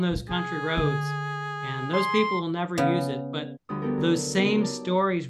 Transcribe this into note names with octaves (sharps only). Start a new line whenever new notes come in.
A#2 G#3
C3 G#4
D3
C6
C#3 B3
D2 D3 F3 G3 B5 D#6
G3 B3 G4 A4 A#4
F#3
C#3 F#3 B3 D#4 G4 A#4
D5 A5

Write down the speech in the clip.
those country roads, and those people will never use it. But those same stories